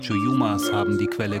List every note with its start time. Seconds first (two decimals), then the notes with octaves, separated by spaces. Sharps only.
0.11 D4
0.63 F4